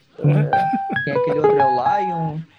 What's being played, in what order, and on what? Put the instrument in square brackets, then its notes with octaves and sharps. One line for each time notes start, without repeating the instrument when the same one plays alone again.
[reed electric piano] D3
G5
G#6
B4
G#4
G#5
G#5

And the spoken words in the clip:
uh, tem aquele outro, é o Lion.